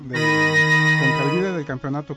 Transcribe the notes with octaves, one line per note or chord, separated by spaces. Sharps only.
D#3 B5 A#6 D#7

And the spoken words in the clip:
de. Contra el líder del campeonato